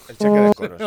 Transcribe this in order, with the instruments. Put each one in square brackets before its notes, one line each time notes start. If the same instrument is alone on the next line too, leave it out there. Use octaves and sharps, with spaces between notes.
[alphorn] G#3